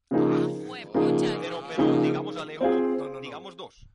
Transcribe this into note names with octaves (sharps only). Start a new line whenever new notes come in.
C#3 F3 A#3 D#4 G#4
C#3 F3 A#3 D#4 G#4
C#3 F3 A#3 D#4 G#4
C4 F4 G#4